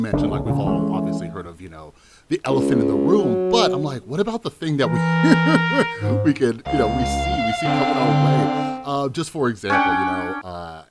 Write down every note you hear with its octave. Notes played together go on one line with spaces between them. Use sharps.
F#1 C#3 D4
B1 C#3
A#2 C#3
E3 G#3 A3 C#4
C#2
F#3
E3 A#4
G#2
C#2 F5
D3 C4
C#4 D4 F#5 G5